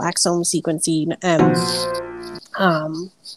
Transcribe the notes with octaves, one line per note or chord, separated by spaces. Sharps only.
A#1 C3 F3 B3 F#4 C5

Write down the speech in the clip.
exome sequencing. And um,